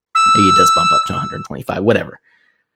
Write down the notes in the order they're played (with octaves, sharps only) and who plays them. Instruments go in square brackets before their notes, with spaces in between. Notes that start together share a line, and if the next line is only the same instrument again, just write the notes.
[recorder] E6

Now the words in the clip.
maybe it does bump up to 125, whatever